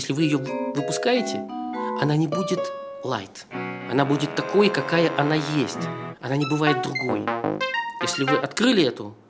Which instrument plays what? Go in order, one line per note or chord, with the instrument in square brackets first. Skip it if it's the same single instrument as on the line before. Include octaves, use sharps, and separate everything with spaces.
[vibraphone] F#4 C5
B3 C4 G#4 C5 D5 A#5
G#4 B4 D#5 F5
G#3 C#4 F#4 E5 G5
B3 D#4 F#5
A3 F#4 B4 A5 B5 C6
[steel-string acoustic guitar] D5
C#5
[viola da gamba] B2 F#3 C#4
[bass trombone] E2 [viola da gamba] G#3
[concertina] C5
[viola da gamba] C#3
[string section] B2 E3 [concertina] G#4
[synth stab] E6
F#4
C7
G#1
A#2
G#1
C5
A#5
F3
F6
C4